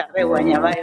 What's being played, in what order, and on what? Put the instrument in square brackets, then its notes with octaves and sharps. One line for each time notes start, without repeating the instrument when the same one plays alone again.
[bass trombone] E2 [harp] B3
[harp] D#4